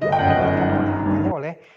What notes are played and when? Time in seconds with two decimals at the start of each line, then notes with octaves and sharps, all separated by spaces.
0.01 G1 D#5
0.12 G5
0.18 F#2 F#5
0.28 D#5
0.36 G1
0.54 D#3
0.71 G2
0.89 D#3
1.06 G2